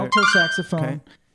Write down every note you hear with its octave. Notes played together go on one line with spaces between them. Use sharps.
C6
F6
D6
F#6
G6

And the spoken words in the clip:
alto saxophone. Okay.